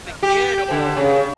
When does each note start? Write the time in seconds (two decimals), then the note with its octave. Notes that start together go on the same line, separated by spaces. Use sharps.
0.23 G4
0.70 D3
0.97 C#3